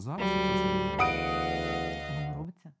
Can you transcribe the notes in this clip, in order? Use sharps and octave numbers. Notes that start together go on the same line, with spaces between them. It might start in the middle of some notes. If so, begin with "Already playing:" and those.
D2 F#3 G3
E2 D#5 F5 F#5 D#6 D7